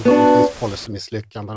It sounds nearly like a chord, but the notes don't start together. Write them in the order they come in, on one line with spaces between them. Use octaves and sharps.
B3 F#4 D4